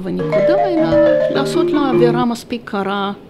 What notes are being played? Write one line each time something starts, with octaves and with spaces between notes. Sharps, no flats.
D#3 A#3 D4 A#4
D#5
D5
F5
D#3 A#3 D4 D#5
D5
C5
D#5
D#3 A#3 D4 G4
F4
D#4
D#3 A#3 D4 F4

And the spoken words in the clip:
ונקודה, אלא לעשות לה אווירה מספיק קרה